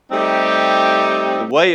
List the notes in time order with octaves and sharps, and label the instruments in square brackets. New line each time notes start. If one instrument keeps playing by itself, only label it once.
[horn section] G3 A3 C4 D#4 G4